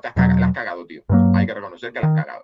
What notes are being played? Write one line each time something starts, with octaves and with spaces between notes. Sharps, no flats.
E2 B2 F#3
G2 D3 F#3 A#3
D#3